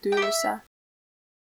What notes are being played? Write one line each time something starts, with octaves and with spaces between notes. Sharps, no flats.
G5
G4
E5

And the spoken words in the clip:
tylsä.